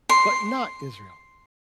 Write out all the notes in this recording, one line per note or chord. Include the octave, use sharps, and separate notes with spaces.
C6